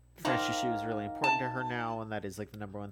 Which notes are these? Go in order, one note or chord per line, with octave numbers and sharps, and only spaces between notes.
D#3 F3 A#3 D#4
A5